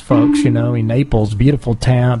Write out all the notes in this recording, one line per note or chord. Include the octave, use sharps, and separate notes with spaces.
D4 D#4